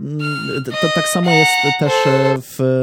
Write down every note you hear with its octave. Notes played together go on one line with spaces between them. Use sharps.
F6
D#5
F#5 A#5
A4 C5